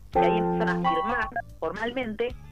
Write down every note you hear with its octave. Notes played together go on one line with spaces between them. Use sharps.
F3 C4 A4 G5 A5
G5 B5 C#6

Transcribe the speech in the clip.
que ahí empiezan a firmar formalmente,